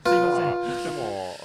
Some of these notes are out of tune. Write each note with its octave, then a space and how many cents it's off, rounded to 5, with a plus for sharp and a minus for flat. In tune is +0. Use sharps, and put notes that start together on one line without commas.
F4 +10 B4 -25